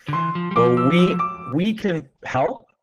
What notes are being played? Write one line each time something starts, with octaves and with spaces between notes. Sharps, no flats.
D3
E3 C6
F3
G3
F3 D6
E6
E6
D6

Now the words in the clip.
Well, we we can help